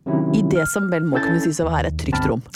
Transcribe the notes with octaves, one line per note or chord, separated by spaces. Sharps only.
C3 D#3 F#3 C#4 E4
F6
C#4 E4 A4 E6 G6 A6
D#2
G1 C#2 C4 A5 B5 F6